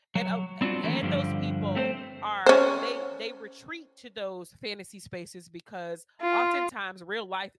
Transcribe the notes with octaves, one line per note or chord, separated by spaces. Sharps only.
F#3
G3 C4 D4 F4 F#4
D#3 E3 F#3 A3 A#3 C#4
G2 D3 F3 G3
A3 C4 A#4 C5
C#4 C5
F4